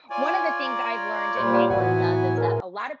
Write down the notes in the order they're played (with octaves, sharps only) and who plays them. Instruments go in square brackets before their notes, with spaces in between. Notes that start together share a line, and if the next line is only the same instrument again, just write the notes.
[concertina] F4 C#5 D5 [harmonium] G#5
[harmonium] A#5
[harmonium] A#2 G3 [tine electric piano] C5
[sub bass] A2 [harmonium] E3 F#3 B3 [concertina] E4 G#5 [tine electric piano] F#5
[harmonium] G#3 [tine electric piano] A#4 G#5